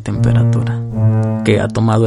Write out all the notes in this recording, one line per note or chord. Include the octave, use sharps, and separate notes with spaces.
A#2
A2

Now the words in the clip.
temperatura, que ha tomado